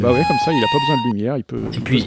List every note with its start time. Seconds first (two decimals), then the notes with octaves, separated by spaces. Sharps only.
0.10 G#5
0.53 A#5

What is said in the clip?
bah ouais, comme ça, il a pas besoin de lumière, il peut, et puis, se